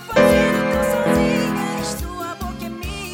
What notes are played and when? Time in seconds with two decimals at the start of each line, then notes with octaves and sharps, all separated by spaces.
0.16 E3 G#3 B3 C5 D5
1.06 E3 G#3 B3